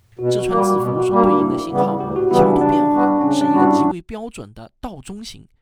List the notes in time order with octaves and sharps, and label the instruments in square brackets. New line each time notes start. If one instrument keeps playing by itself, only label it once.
[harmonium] B2 [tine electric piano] F#4
[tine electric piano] F#4
[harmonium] G3 A#3
[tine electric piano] F#4
[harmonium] B2 [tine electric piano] F#4
[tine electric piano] F#4
[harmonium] G3 A#3
[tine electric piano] D4
[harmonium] D2 [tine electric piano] E4
[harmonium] C#3 E3 G3 B3
[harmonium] D2 [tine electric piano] G4
[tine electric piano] F#4
[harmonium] C#3 E3 G3 B3 [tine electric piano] E4
[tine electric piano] D4
[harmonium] C#3 [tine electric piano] D4
[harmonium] G3 B3 F#4
[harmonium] C#3 [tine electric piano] C#4
[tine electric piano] D4
[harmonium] G3 B3 F#4
[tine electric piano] E4